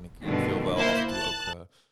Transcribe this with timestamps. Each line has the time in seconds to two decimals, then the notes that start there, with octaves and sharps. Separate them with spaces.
0.24 G2 B2 D3 D#3 A3
0.74 A#3 E4 C5
1.09 A5 F#6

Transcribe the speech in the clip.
En ik, Ja. wil wel af en toe ook eh,